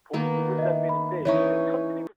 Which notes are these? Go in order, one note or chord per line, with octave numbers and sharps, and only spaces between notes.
D#3 A#3 B3
D#5 E5
B5
E3 C#4 D#4 C#5 E5 C#6